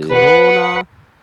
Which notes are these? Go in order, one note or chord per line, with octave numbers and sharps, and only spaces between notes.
B4 F#5